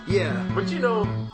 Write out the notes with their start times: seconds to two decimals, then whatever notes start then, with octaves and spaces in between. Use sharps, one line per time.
0.10 A2
0.30 F#3
0.49 A2
0.62 F#3
1.03 A2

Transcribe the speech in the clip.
yeah, But you know,